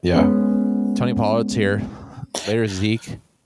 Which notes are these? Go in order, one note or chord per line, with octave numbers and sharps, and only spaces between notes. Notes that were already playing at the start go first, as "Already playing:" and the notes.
G#3 B3 C#4